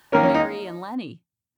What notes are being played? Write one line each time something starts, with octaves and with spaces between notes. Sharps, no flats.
D#3 A#3 C#4 A#4
C#4
D#4